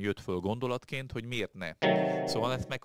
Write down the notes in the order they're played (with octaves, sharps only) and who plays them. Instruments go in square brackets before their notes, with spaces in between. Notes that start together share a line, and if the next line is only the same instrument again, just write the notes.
[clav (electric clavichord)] C3 D#3 F#3 A3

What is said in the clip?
jött föl gondolatként, hogy miért ne. Szóval ezt meg